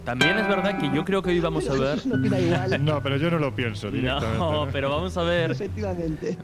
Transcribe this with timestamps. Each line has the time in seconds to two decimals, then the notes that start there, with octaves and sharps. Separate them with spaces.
0.21 F#3 G3 E4 G5
1.24 A#1 G4
2.13 G#2 C3 F#6
3.50 G#2
4.03 C#2
4.20 F2
4.39 F#2
4.94 E2
5.37 C3
5.68 F#2
6.02 A#1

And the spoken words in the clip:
También es verdad que yo creo que hoy vamos a Pero ver. Jesús no opina igual. No, pero yo no lo pienso directamente. No, pero vamos a ver Efectivamente.